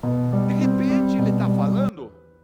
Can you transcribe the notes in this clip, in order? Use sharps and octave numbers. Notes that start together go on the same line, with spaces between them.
B2
G3
C4
G3
B2
G3